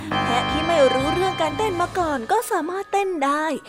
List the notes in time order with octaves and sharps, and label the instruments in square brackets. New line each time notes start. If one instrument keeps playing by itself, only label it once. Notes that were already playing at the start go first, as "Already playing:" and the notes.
[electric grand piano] G1 [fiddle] G5 C6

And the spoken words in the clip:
แพะที่ไม่รู้เรื่องการเต้นมาก่อนก็สามารถเต้นได้